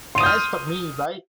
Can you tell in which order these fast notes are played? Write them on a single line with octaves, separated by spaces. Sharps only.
C6 D#7 D#6 G6 F6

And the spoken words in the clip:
It is for me, right?